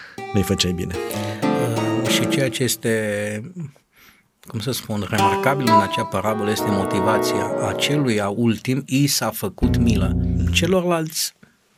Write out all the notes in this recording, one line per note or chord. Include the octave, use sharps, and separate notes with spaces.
G4
A#3 F4 G#4
G#2 D4
D3 F3 G3 A3 C4 D4
F2 A2 D#3 A3 D#5 A#5
C#3 E3 F3 G3 A3
G3
E4
F#4 G#4 G5
B2 A3 D#4 F#4 A#4
B2 D#3 F#3 G#3 C#4
A#1 F2 B2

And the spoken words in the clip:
nu-i făceai bine. Uh, și ceea ce este cum să spun, remarcabil în acea parabolă este motivația aceluia ultim, i s-a făcut milă. Mm-hmm. Celorlalți